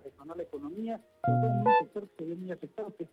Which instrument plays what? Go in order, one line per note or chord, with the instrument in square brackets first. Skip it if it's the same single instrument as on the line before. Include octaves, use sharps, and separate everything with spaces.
[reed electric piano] B2 F5
[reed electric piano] B4 [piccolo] A5